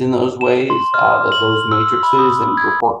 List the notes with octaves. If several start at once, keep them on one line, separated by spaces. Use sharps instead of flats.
E7
C6
F6
F#7
E6
B5
D#6
G#6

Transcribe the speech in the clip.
in those ways, uh, the, those matrices and report